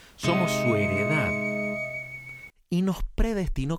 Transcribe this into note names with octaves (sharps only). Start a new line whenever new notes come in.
C3 G#3 D#4 D#5 E5 D#6 C#7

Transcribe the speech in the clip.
somos su heredad, y nos predestinó.